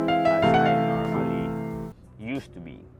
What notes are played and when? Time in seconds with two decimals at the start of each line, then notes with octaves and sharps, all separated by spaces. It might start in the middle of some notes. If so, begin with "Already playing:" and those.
Already playing: E3 G#3 C4 E4
0.08 F5
0.25 E5
0.42 C3 E3 A3 F5
0.54 F#5
0.66 F5
1.12 C3 E3 A3